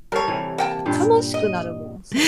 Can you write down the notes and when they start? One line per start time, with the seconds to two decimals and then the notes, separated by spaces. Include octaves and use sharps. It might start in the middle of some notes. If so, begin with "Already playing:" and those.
0.12 G3 A4 A#4 C#5 F5
0.28 C3 E3
0.58 A#3 G5 A5
0.86 G2 A#2 G4
1.34 D#5